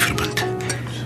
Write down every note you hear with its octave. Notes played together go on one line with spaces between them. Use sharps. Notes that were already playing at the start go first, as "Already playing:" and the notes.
Already playing: G#2 F#3 F5
G#4
F#4